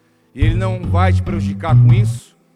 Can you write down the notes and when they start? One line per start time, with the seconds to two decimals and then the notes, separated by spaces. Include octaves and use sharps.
0.42 A2
0.83 F#2
1.26 G2
1.68 B2
1.89 A2